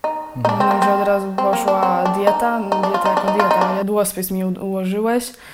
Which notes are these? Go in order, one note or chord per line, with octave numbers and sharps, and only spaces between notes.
D#4
D#4
D4
C4
A#3
C4
C4
A#3
D4
C4
D4
D#4
D#4
D4
F4
D#4
D4
D#4
F4
D#4
D4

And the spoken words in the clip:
Mhm. Pamiętam, że od razu poszła dieta, dieta jako dieta. Jadłospis mi ułożyłeś,